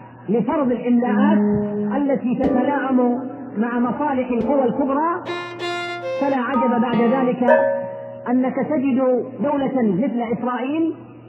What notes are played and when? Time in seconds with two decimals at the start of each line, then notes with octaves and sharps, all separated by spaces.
1.06 G#3
2.44 C4 C#4 D#4 G#4 B4 D5
4.41 A#3 A4 C5
5.26 F4
5.60 F4 F5
6.02 C5
6.54 A#5 D#6
6.93 F3 A#3
7.48 C#5 D#5 A#5